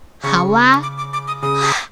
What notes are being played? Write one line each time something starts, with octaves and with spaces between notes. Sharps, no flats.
C#3 C#6
D6
D6
D6
D#6
C#3 D#6